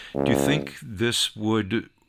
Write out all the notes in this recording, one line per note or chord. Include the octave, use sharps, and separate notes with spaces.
C#2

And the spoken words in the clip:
Do you think this would